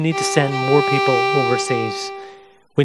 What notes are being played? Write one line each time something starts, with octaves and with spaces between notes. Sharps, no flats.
G4
G4
G4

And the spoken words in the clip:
need to send more people overseas. We